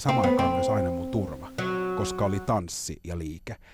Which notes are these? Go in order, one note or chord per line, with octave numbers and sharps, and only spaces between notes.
C4
B3
C4
F#3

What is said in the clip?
samaan aikaan myös aina mun turva koska oli tanssi ja liike.